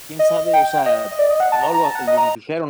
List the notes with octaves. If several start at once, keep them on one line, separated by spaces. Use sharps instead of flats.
D#5
G5
D#5
D#5
D5
D#5
F#5
A5
A#5
A#5
A5
F#5
D#5
A#5